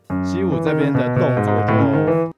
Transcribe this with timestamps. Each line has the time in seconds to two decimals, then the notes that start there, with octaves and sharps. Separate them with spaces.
0.10 F#2
0.52 E3
0.66 D#3
0.80 C#3
0.95 B2
1.16 B2
1.37 G#2
1.47 G#2
1.58 G#2
1.68 A2
1.79 C#3
1.93 D#3
2.07 E3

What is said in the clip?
西武这边的动作就